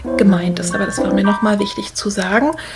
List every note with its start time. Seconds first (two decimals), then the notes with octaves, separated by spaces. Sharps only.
0.05 B3 E4 C5 C#5
0.24 F3
0.71 C#6 G6 A6
0.98 C4 D4 E4 B4 C5 D5
1.24 A#5 B5 D6 G6
1.59 B5